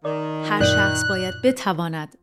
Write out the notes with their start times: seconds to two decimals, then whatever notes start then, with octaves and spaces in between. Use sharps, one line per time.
0.05 D#3 D5
0.60 F#2 A#2 D5 F#6 G6